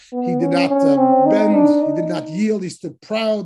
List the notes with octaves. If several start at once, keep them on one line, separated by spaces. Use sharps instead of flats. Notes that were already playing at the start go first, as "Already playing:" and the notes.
B3
C#4
C#4
C4
D#4
D4
D#4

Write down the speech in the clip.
he did not uh, bend, he did not yield, he stood proud.